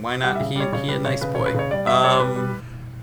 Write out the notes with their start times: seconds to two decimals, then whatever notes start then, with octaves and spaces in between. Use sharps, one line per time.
0.24 G3 F#5
0.35 E5
0.40 C#3
0.56 G3 C#5
0.72 C#3 C#5
0.89 G3 B4
1.05 C#3 C#5
1.21 C#3 B4
1.35 C#5
1.39 C#3
1.46 B4
1.54 C#3 C#5
1.71 G3 D5
1.87 G3 E5
2.04 G3 C#5
2.20 G3 B4
2.36 G3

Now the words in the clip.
Why not he he a nice boy? Um,